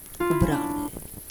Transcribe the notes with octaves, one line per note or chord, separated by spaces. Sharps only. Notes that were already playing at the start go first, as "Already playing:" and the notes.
F4
E4
C#4
D4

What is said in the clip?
ubrany.